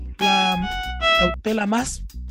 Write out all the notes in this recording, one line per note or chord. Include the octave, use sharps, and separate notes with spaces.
G#5
F#5
E5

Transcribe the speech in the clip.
la cautela más